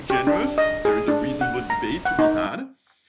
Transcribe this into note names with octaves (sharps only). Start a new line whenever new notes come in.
G4
D4
D#5
G#4
D4
F#5
A#5
F#5
D#4